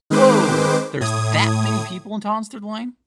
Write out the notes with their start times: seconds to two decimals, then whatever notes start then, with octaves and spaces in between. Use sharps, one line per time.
0.10 D#3 G#3 C4 B4 C5 D6
1.01 A2 D#6 G#6